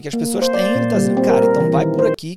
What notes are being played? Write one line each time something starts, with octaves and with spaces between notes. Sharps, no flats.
A#3
C5
D5
A#2
G3
C4
A#4
A#4
E3
D#3
C5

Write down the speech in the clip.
que as pessoas têm, ele está dizendo, cara, então vai por aqui